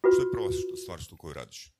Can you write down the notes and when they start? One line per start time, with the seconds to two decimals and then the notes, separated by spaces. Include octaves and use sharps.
0.04 F4 F#4 B4